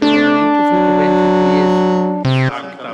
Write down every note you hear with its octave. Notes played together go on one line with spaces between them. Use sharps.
A3 D4
F#3
C3